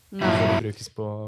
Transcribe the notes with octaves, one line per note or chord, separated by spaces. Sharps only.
G2 F#3 E4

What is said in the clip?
Den burde brukes på